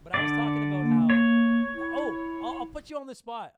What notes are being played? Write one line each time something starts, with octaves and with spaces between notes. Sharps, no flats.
D3 D5
A#3
C#5
E4